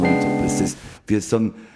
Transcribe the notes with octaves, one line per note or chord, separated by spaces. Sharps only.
C#3 G#3 B3 D4 G5 C7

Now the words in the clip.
Und ob es das, wir jetzt dann